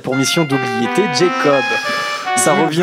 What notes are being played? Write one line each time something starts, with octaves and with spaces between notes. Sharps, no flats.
F5
G4
B3
C4
G#5
D5
F#4